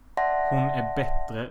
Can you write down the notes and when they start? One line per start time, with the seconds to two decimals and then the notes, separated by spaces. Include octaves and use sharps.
0.17 D5 E5 F#5 A5 C6 A#6